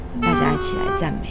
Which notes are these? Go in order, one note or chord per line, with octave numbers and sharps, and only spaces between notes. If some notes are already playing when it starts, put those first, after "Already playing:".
A4
G4
G#4
F#4
G4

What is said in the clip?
大家一起来赞美。